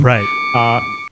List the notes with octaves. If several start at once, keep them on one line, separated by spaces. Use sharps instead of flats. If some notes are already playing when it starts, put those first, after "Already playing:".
D6 C#7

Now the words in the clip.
Right. Uh,